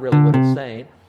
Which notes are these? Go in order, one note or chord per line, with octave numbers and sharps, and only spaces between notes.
D3
C3